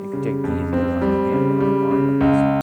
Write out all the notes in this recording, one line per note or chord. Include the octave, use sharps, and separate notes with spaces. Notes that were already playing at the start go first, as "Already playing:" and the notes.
Already playing: G3
C#3
F2
C4
G3
C#3
G3
C#3
C#2